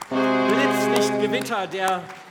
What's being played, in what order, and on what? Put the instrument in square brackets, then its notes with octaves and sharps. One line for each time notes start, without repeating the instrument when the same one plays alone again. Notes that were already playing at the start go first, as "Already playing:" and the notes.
[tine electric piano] C3 [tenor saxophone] G#3 [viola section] F#4 G#4 C5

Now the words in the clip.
Blitzlichtgewitter der